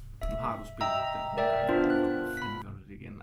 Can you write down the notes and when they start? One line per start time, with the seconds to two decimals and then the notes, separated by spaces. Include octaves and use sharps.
0.22 E5
0.81 D#5 E5 G5 A#5 E6
1.37 A#4 D5 E5 G5
1.68 B3 D4 F4 C5
1.90 F#6
2.37 B5 B6